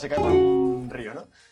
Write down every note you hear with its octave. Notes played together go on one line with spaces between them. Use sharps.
G#4
F4
F#4